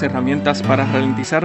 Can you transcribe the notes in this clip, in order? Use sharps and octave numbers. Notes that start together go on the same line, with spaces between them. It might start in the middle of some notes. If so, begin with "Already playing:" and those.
Already playing: G2
A2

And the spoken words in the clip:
herramientas para ralentizar